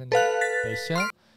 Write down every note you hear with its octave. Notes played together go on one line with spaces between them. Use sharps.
A4 B4 F5 F#6
A6 B6
C6 F6 D7